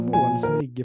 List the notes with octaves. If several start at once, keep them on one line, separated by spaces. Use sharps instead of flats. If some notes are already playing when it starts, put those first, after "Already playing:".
Already playing: A#2 F3
G#5
A#4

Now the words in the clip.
mål som ligger